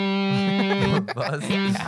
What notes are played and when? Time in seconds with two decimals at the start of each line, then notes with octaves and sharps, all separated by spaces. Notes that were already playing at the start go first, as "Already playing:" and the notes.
Already playing: G3
1.51 G3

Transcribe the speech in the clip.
Was?